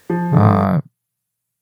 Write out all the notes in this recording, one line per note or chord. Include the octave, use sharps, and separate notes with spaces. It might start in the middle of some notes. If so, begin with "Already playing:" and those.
F3
D3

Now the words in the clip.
Uh,